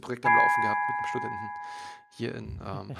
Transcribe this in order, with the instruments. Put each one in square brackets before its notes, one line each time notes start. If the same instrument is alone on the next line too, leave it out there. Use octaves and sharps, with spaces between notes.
[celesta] G#5 B5 G#6 C7 D7